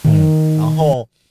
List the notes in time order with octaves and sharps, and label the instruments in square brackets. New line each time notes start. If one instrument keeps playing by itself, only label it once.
[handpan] D#3